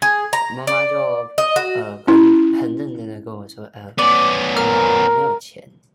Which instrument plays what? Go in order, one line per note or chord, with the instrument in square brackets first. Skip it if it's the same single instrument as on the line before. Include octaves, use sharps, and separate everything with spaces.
[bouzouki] G#4
A#5
D5
D#5
F#4
[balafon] C#4 E4
[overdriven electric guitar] B3 C#4 [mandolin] D5
[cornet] A#4 [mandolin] F6